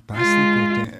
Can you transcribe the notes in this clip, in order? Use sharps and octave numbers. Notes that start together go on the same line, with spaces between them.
G#3 F4